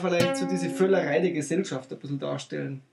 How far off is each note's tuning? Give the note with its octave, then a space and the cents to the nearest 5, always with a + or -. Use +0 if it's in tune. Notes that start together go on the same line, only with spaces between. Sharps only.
C#4 -40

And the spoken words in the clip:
vielleicht so diese Völlerei der Gesellschaft ein bisschen darstellen.